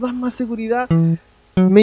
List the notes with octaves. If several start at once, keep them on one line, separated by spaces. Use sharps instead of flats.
E3
F#3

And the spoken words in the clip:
más seguridad? Me